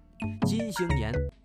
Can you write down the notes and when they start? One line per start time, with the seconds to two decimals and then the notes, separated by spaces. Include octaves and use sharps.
0.20 G2 A3 D#7
0.42 G#2 C#3 F#3 A3 B3
0.60 D5
0.76 A#5 F6 G6 G#6 C7
0.89 D2 C#3 A#5 A#6 C#7
1.14 D2 C#3 B4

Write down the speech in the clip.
金星年